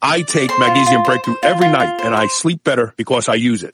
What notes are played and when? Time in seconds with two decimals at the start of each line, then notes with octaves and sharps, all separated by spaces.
0.11 D5
0.30 D5
0.49 C5 C6
0.67 F4
0.86 F4
1.05 C5
1.24 C5
1.43 F4
1.61 F4
1.80 F4
1.99 C5
2.17 C5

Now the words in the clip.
I take Magnesium Breakthrough every night and I sleep better because I use it.